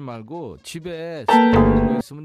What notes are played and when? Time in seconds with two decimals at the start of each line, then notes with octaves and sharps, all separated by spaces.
1.28 A#3 A4 B4 G5 A5 A#5
1.53 G1 D2 A3 G4 G#4